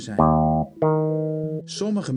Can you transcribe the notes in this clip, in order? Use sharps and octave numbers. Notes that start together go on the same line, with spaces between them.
D#2
D#3